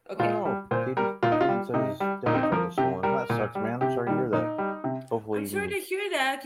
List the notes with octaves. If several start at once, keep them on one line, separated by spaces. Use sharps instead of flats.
A#2 F4
G3
A#2 C5
G3 A#4
A#2 F4
D#4
F4
G3
C3 D#4
G3
A#2 D#4
C4
D#4
F3 A#4
C3 G4
G3 A#4
A#2
G3
C3 G4
D#3 G3
A#2 D#4
G3
C3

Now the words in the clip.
Okay. Oh no, Caden. Caden said his debit card was stolen. That sucks, man. Sorry to hear that. Hopefully, I'm sorry can- to hear that.